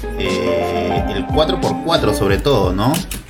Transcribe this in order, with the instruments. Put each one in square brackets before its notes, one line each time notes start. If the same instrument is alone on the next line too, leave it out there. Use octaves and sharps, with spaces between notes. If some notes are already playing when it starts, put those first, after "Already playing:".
[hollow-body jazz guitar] A#2 G#4
A#2
C5
A#2
C4 D5
C4 F5
G#3 D#5
F3 G5
C4
C4
C4 G5
C4
F3
D3
D4
D4
G#3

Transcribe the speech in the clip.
eh, el 4x4 sobre todo, ¿no?